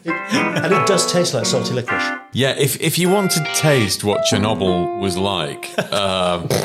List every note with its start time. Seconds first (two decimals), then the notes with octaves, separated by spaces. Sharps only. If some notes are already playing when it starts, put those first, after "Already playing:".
0.08 G3 C5
0.34 E3 G3 G#3 B3 D#4
0.50 F3 D4
0.72 B3 A4 C#5 E5 G#5
1.43 A#2 F#3
1.88 C4 D4 F4 G4
3.05 G4 C5 F5
3.46 A#4 D5
4.12 E5
4.32 E2
4.67 F4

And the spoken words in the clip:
it. And it does taste like salty licorice. Yeah, if if you want to taste what Chernobyl was like, uh,